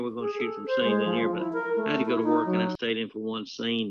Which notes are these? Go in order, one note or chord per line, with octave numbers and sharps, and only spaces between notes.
G#4
A4
C5
G#3
F3
F3
E4
A#4
A3
E4
D#4
F#3